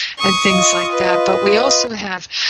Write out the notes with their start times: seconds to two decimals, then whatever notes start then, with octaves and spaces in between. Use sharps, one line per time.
0.18 C#6 D#6
0.50 F4 D#5
0.92 B4